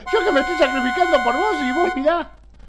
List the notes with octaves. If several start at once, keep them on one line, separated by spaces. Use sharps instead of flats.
F#5 C6